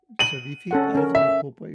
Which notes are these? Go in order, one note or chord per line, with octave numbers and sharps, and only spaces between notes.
D#7 F#7
C#4 A4 F#5
C#4 A#4
E5